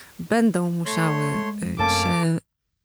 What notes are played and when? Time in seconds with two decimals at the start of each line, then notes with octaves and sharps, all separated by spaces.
0.86 A3 C#5 C6
1.34 G#3
1.79 F#2 A3 A#3 C4 C#4 A4 A5 D6